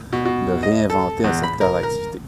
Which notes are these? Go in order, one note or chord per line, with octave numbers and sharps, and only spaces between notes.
B2
B2
D#5
A4
E2
B5
A#4
A#4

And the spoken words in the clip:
de réinventer un secteur d'activité.